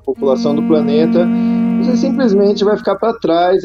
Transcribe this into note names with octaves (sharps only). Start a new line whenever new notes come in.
F#3 A#3